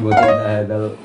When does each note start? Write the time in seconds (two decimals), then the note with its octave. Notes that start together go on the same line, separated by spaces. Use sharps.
0.11 F#5
0.17 F5
0.23 C#5
0.28 D#5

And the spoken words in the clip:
dibaca inna hadal